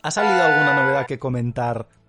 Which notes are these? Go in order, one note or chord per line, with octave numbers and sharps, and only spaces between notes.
B4 F5 F#5 A5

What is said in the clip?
¿Ha salido alguna novedad que comentar